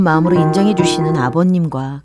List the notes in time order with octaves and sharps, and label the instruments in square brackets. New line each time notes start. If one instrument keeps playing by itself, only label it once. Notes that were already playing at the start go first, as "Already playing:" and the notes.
[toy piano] D#4
F4
[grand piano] D#3 [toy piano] F#4
[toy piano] A#4
[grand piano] D#3 [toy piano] F4
[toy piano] F#4